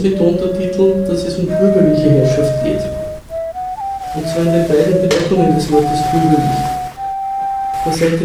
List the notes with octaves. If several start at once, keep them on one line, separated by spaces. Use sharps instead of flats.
D5
C#5
D#5
E5
F#5
A5
G5
G5
F#5
E5
E5
D#5
D5
C#5
F#5
G5
F#5
G5